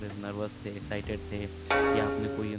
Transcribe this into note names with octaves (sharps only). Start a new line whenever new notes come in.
C#3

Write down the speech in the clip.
रहे थे nervous थे excited थे या आपने कोई यू